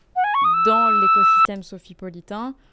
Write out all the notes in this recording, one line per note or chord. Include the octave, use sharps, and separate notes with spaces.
F#5
G#5
C#6
D#6
E6